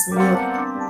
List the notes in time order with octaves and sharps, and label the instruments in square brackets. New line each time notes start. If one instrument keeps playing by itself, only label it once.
[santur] A#3 C4 [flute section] F#5